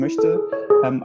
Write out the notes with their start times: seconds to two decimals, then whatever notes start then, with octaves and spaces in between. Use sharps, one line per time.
0.02 E4
0.18 A4
0.36 G#4
0.53 C#5
0.70 G#4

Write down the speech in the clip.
möchte. Ähm,